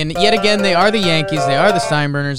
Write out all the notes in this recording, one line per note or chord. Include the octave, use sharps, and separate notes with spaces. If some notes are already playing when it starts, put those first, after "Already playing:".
F3
G3
F3
G3
G3
F3 A3
G3 A#3
A3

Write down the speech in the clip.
And yet again, they are the Yankees. They are the Steinbrenners.